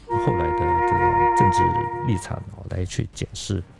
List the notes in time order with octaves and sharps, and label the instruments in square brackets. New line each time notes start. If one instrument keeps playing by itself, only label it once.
[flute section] F4 A#4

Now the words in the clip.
后来的这种政治立场来去检视